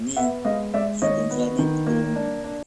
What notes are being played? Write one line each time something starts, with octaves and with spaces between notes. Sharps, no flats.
B3 E5 F#5
G#3 D#5 F5
G#3 D5 E5
D#3 C#5 D#5
B3
D#3
A#3
D4
D4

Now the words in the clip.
mí encontrarme con,